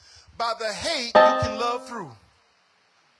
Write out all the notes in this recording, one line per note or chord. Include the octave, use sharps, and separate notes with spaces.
C4 D#5 A5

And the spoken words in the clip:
by the hate you can love through.